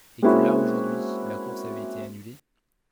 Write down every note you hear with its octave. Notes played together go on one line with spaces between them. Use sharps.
G#3 A#3 C4 C#4 E4 F#4